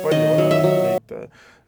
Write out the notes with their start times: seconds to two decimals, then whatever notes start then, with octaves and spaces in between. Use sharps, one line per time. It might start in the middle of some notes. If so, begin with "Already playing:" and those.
Already playing: F#3 C#5
0.11 D#3 D#5
0.38 F#3
0.51 E5
0.63 F#3